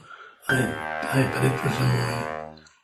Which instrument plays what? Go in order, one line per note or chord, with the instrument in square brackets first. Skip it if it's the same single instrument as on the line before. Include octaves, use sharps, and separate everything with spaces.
[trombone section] D#2 [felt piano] G6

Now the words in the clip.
aj aj preto, že môj